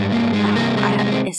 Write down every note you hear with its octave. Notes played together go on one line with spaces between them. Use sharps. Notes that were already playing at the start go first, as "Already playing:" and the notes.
Already playing: G#2 G3
A#3
G#3
C3 G3 A#3
G#3
G#3
C4